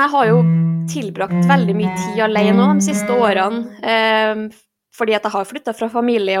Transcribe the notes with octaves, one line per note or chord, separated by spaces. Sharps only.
E3
F3
F#3
G3
G#3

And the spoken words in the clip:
jeg har jo tilbrakt veldig mye tid alene de siste årene. Eh, fordi at jeg har flytta fra familie